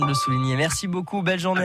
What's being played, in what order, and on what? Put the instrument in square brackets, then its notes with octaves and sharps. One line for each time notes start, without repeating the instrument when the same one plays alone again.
[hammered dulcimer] D6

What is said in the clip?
de le souligner. Merci beaucoup, belle journée